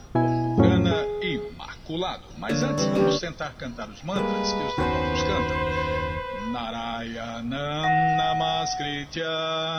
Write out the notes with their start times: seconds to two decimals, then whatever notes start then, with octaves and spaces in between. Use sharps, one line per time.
0.15 B2 E4 G#5
0.58 F2 A2 F3 F#3 C#4
0.92 G#4
2.49 D3 A#3 C#5
2.61 A4
2.78 E3 G3 C4
2.95 D3 A#3 C#4 G4
4.16 G3 G#3 A#3 B4
4.78 F#1 D#2 D#3 B3 C#4 F#4 C5
7.83 F#5 A#6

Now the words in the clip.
o Purana Imaculado. Mas antes vamos tentar cantar os mantras que os devotos cantam. Narayanam Namaskritya